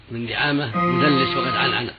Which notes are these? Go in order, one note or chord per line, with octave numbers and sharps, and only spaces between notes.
F3 D#6